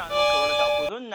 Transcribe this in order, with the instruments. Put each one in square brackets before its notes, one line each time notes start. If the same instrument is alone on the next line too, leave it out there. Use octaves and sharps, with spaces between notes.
[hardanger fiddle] D5 G#5